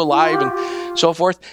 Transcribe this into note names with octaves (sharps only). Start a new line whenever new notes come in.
E4
F4
G4
F4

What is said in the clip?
alive and so forth.